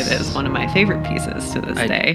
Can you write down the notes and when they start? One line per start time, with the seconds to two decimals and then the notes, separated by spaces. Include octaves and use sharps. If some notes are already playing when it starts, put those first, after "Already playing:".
Already playing: F1 F5
0.09 D#2 D#3
0.25 A#1
0.41 A#2 F3
0.57 D#2 G#5
0.73 D#3
0.87 D#2 D#5
1.04 D#3 F5
1.20 C2 F5
1.36 C3 D#3
1.51 F1 A#5
1.67 F2 C3 F3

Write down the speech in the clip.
it is one of my favorite pieces to this I, day.